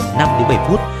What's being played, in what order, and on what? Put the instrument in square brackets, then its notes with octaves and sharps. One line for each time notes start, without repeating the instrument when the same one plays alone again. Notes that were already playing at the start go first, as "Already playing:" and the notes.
[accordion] E3 G#3 [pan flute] A5